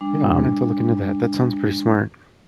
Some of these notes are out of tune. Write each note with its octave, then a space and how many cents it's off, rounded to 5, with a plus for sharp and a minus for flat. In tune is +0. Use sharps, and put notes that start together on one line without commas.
G3 +45 D4 +0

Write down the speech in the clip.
yeah i'm Um, going to have to look into that that sounds pretty smart